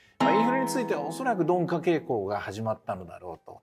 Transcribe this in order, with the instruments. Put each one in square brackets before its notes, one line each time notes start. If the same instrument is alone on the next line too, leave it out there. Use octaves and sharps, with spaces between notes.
[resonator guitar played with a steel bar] E3 G#3 B3 C4 A#5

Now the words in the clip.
まあ、インフレについてはおそらく鈍化傾向が始まったのだろうと。